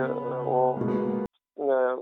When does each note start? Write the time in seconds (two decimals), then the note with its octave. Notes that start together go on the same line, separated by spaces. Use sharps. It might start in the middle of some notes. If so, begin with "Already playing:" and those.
Already playing: C#3 B3
0.77 B2 G#3 A#3
0.88 B3
0.99 A#3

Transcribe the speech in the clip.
uh, o, uh,